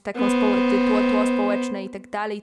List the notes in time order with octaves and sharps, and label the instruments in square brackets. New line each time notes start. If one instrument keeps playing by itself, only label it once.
[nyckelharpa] B3 C5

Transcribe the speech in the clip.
taką spo tło, tło społeczne i tak dalej,